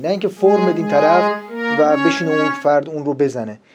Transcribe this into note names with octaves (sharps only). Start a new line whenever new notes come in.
G#3 G#4
G#3 G#4
A#3 A#4
C#4 C#5
C#4 C#5